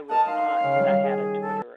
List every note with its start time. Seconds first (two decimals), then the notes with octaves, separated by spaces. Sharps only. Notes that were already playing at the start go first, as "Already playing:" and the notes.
0.09 A#4 D#5 F#5 A5
0.26 D#4 F5 C6
0.60 C#3 C#4
0.75 D#3 G3
1.03 G#4
1.41 A4